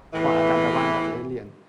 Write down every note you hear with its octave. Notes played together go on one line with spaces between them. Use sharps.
E2 A2 E3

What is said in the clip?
กว่าอาจารย์จะว่างกว่าจะได้เรียน